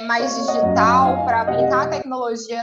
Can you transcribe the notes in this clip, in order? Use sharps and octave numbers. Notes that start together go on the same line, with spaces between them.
C4 C#5 F5
D#5 F#5
F#2
F5 G#5
D#4 F5 G#5
C3 D#5 F#5